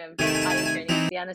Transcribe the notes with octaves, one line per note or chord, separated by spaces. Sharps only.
C3 D#3 A3 G#5
A5
G#5
A5
G#5
A5
G#5
E3 C4 D#4